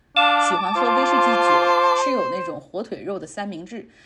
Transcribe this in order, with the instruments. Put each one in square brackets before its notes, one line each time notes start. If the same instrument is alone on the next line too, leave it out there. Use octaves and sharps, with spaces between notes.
[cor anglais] D4 [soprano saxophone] F5 [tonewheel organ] A5 D6
[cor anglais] F4 [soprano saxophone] C5